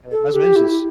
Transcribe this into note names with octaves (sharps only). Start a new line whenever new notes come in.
A4
G4
E4